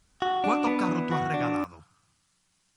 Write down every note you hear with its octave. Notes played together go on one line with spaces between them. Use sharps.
F#4
D4
B3
E3
F#4
D4